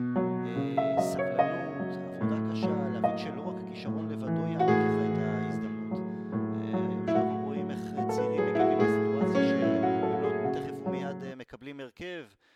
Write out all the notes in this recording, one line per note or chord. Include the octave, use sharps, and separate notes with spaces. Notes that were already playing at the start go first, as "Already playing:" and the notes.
Already playing: B2
F#3
C#3
E5
F#3 D#5
C#5
C#3 D#5
F#3
A2
F#3
A2 D#5
F#3
A2
E3
F#4
A2 G#4
E3
A2
F#3
A2
F#3
E4
A2 F#4
F#3
A2 F#4
A4
B4
F#3 G#4
E4
F#4
A2 G#4
F#3
C#4
A2 E4
F#4
F#3 A4
F#4
G#4
C#3 F#4
F#3